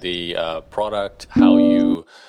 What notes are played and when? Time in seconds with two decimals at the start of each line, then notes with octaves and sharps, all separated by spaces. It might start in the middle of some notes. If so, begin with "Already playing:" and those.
1.36 B3 D4